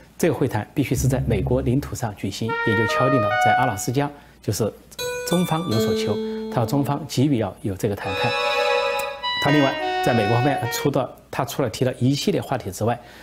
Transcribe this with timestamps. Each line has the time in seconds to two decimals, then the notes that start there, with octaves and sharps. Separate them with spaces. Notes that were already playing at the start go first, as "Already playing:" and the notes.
0.97 C#2 C3
2.49 A#4
2.89 D#5
3.31 F#5
4.99 B4
5.31 D6
5.72 A3
8.04 B4 C#5 D5 G#5 D#6 E6
9.23 B5
9.47 D#4
9.80 F#4
10.65 A#4